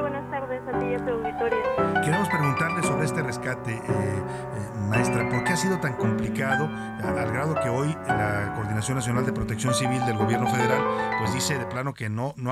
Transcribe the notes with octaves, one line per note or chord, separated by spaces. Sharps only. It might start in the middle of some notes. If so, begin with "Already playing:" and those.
Already playing: E2 C3 G3 B4
D2 D3 G3 G5
F#5
G5
B4 B5
C5 C6
G2 E3 G3 E5 E6
F#5 F#6
A5 A6
B5 B6
D6 D7
D6 D7
D6 D7
C2 B2 F#3 D6 D7
C2 C3 F#3
C2 B2 F#3 E7
D7
C7
B6
A5 A6
A2 G3
G5 G6
F#2 D3 F#3
E5 E6
D2 C3 E3 F#5 F#6
A2 G3
D5 D6
G5
G5
A2 G3 G5
F#5
G5
A4 A5
B4 B5
D6
C5 C6
A5 A6
B5 B6
F#2 F#3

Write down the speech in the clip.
Buenas tardes a ti y a tu auditorio. Queremos preguntarle sobre este rescate, eh, eh, maestra, ¿por qué ha sido tan complicado a- al grado que hoy la Coordinación Nacional de Protección Civil del Gobierno Federal pues dice de plano que no no